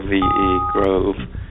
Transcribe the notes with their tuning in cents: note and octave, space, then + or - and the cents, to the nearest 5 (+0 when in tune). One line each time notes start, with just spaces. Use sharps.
G#5 -25 D#6 +0